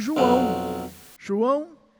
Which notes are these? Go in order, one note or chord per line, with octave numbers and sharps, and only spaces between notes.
B1 F2 F#3